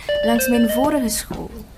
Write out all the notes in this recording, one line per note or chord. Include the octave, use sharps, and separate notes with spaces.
D5
D5
C5
D5
D#5